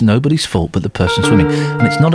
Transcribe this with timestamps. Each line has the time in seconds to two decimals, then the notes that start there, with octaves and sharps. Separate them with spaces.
1.07 A#4
1.23 D3 A#4
1.80 F5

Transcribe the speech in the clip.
nobody's fault but the person swimming. And it's not